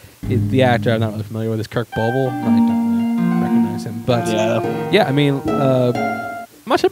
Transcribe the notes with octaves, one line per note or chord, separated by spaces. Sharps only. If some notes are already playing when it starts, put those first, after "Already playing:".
G#2 D3
G5
D4
A#3
F5
F5
F3
F#5
A#3
F3
D#3
E5
F5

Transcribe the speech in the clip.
he, the actor I'm not really familiar with is Kirk Boble. I don't really recognize him, but Yeah. yeah, I mean, uh, I'm not sure.